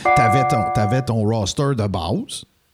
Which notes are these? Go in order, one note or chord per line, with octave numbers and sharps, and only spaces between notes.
F4 D5 F#5 D6 C7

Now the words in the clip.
Tu avais ton, t'avais ton roster de base.